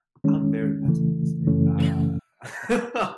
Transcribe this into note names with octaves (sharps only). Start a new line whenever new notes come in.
D#3 G#3 C#4
C#3 E3 A3
F#2 C#3 E3 A3 C#4